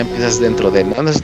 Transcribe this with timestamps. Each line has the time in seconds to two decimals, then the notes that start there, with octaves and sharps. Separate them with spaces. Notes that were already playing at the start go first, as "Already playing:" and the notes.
Already playing: F#3
0.10 B3 B4
0.29 F#3
0.47 C#3
0.66 C#3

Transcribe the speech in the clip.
empiezas dentro de él.